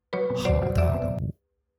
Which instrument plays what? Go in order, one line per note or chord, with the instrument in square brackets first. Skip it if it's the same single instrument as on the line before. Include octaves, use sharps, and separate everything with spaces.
[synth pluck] F#3 B4 C#5
B2
F#3 C5 D5
F#3
F#3 D5 E5
B2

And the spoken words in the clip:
好大的雾，